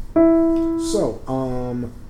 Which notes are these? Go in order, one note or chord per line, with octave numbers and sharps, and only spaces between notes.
E4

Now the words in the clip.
So, um,